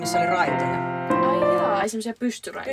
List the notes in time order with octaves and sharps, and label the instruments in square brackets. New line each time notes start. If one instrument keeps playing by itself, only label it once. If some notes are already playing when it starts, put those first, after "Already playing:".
Already playing: [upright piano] A2 F3 F5
F5
C3 F3
A2 F3 C5
D5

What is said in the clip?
missä oli raitoja. Ai jaa, ai semmoisia pystyraitoja.